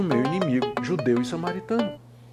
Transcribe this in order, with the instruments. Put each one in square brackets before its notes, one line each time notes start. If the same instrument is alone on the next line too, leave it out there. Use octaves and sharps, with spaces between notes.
[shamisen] G#3
C4
D#5
G#4
B3
D#5
B3
A4
D4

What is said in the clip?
o meu inimigo, judeu e samaritano.